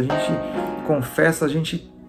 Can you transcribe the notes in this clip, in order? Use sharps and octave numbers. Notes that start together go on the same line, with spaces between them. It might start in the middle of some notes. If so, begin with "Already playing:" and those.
G1 D#3 F3 D4 D#4 D#5 E5
C#2 F#3 F4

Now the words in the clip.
a gente confessa, a gente